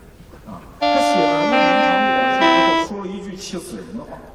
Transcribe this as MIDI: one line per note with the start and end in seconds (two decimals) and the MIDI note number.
0.82 1.96 62
0.82 1.34 77
1.52 2.68 60
2.41 2.81 64